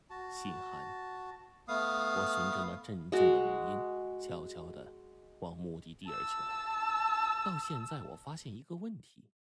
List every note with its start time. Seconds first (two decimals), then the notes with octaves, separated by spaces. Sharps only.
0.10 F#4 A5
1.68 A3 B3 F5 D#6
3.12 G#3 F#4
6.05 A5 E6